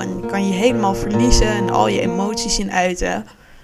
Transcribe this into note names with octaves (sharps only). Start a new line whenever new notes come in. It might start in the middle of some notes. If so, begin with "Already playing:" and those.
Already playing: A#2
A#3
A#2
A#2
A#3
A#3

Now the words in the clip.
En kan je helemaal verliezen en al je emoties in uiten.